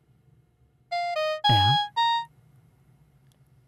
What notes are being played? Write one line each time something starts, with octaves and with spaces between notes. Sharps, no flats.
F5
D#5
G#5
A#5